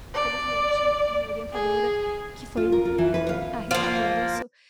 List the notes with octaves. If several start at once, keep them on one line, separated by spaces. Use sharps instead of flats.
D5
G#4
F4
A#4
F4
E3
B4
F5
F3 A#3